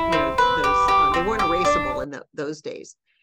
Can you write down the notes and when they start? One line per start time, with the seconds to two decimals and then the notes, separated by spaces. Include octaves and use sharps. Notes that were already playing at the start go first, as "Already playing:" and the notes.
Already playing: E4
0.12 C4
0.38 B4
0.64 G4
0.88 G4
1.14 C4
1.39 G4
1.65 D4